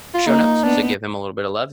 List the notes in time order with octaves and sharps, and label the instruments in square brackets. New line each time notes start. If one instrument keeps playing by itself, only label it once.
[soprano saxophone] F4
[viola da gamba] A#3 [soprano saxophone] D#4
[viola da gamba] B3 [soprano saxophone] D4